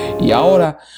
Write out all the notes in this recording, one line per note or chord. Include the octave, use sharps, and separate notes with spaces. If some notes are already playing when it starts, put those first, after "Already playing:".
Already playing: G2 F3 G#3 C#4 F4
C#3 G#3 D#4 G4